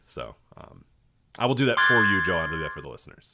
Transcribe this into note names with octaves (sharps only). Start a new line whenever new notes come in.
C6 D6 F6 F#6 G#6 A6